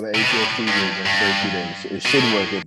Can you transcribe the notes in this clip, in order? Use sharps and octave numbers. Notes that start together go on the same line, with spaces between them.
C3
B2
A2
G2
G2
B2
A2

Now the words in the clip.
to ATS TV, and go straight through there. It, sh- it should work. If